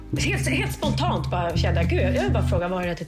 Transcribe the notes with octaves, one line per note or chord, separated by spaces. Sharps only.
D2 C3 D4
C4
D2 C3 G#3
A3
E2 C3 E3
F3
B3
E2 C3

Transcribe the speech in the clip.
Helt, helt spontant bara kände jag, gud, jag vill bara fråga vad har du ätit